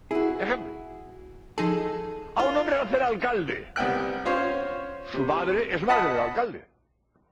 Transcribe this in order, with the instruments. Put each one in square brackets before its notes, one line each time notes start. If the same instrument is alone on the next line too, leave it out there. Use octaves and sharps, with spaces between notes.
[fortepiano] E4 [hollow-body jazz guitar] F#4 G#4
[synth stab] F3 D#4 G#4 [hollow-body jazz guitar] A4
[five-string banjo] F4
[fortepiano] C2 B3 G5 F#6
C#4 F4 C5 C#5
C3
D#5 F#5 A5 B5 D#6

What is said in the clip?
Ejemplo. A un hombre nace el alcalde. Su madre es madre del alcalde.